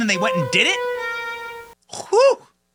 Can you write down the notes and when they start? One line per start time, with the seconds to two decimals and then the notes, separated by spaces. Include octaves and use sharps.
0.12 C5
0.40 B4
0.68 B4
0.97 A#4